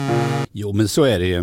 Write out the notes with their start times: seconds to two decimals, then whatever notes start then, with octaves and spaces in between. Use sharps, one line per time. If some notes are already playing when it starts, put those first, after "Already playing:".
Already playing: C#3
0.08 A#2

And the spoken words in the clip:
Jo, men så är det ju.